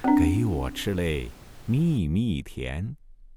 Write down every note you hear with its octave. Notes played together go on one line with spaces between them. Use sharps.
C4 D4